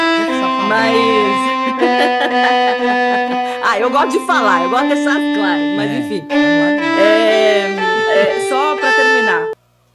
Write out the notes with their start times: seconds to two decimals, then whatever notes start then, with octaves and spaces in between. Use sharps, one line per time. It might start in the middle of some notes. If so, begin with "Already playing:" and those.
Already playing: E4
0.30 C4
0.80 C4
1.80 B3
2.31 B3
2.81 B3
3.30 B3
3.80 C4
4.30 C4
4.80 D4
6.30 D4
6.79 E4
7.30 G4
7.79 A4
8.30 G4
8.79 A4